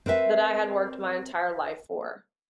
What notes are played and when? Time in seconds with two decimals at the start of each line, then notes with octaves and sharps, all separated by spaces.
0.06 C4 A#4 B4 E5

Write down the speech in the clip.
that I had worked my entire life for.